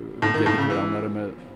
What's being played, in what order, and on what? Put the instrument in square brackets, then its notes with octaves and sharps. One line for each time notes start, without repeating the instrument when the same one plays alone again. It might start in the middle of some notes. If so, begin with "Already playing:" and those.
[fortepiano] A2
D#3
A2
C#3
E3